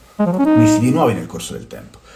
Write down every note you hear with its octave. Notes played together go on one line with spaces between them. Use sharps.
G#3
F3
F#3
C#4
D#4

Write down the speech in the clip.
messi di nuovi nel corso del tempo.